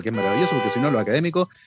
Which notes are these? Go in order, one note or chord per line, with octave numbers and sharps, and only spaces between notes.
G4 B4